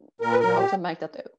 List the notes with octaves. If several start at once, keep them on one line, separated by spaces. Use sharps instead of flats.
A#2 A#4
B4
A#4
A#2
G4